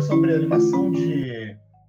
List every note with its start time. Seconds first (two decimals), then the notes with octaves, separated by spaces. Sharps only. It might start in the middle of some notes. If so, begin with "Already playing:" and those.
Already playing: D3
0.11 C#4 E4
0.32 E3
0.52 A3 F4
0.73 C#4
0.95 E3 F4